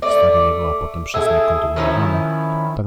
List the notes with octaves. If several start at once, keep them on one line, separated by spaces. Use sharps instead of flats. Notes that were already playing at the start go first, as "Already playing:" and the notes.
A3 D5
E4 G#4 A4 E5
D#3 F3 C#4 E4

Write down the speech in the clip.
historia nie była potem przez nie kontynuowana. Tak